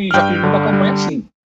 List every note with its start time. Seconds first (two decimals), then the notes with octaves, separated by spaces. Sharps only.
0.11 F6
0.14 G2 G5 G6
0.43 D3
0.73 G3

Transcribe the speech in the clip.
e já fiz muita campanha assim.